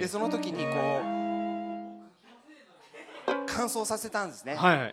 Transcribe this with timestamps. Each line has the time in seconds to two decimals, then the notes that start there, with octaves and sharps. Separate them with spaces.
0.19 F#3 D4 D#4
0.54 C#3 A#3 D#5 C#6
1.03 G#3 E4 F5
3.28 C#4 B4 C5